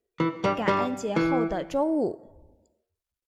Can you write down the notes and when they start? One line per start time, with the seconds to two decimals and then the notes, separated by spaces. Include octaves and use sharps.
0.20 E3
0.44 G2 G3
0.68 G2 G3
1.16 E3